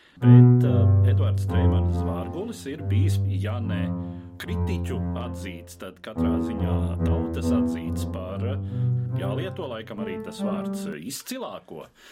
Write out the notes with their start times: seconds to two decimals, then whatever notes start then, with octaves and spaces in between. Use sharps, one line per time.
0.22 B2
0.64 G2
1.49 F2
1.91 F2
2.76 G2
3.60 F2
4.45 F2
4.87 F2
6.15 E2
6.57 F2
6.99 E2
7.42 E2
7.84 F2
8.26 G2
8.69 B2
9.11 C3
9.96 A3
10.38 G3